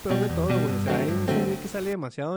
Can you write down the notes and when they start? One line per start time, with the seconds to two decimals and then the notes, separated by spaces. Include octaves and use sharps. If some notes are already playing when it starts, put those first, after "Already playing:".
0.11 B2 G3
0.30 E2
0.50 B2 G3
0.69 G2
0.88 D3 F#3 A3 C4
1.08 G2
1.28 D3 F#3 A3 C4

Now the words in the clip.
peor de todo, güey. O sea, es un güey que sale demasiado